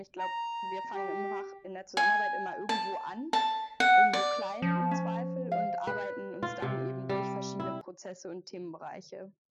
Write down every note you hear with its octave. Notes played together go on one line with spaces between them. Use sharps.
A#5
G4
G#5
A5
A5
F#5
D5
F3
C#4
F5
B4
F4
C3
G3
E4